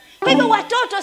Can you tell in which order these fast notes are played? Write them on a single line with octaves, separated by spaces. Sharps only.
G4 E3 C4 D4